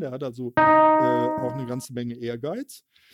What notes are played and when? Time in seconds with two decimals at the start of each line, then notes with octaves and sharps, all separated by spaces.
0.57 D#4